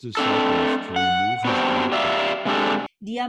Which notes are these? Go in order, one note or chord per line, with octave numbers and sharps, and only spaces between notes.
A3 C4 D4 A4
F#5
B3 C4 D4 F#4 G4 C5
G4 D5 E5 F5
C3 G#3 D4 G4 A4